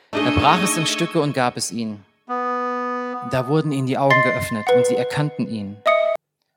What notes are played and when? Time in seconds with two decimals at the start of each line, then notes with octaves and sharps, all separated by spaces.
0.13 A3 D4 D#4 G#4 D#5 C#6 E6 G#6
2.29 B3
4.10 D#5 C6 A6 C7
4.67 B4 F#5
5.86 D#5 E5 D#6 C#7